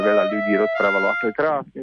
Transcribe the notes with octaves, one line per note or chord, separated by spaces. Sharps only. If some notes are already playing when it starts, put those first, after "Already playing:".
Already playing: D#5
E5
F5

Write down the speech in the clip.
veľa ľudí rozprávalo, ako je krásne